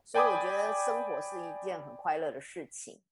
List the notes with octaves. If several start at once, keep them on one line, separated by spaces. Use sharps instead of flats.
D5 G5 G#5 B5 D6 D#6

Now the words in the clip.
所以我觉得生活是一件很快乐的事情。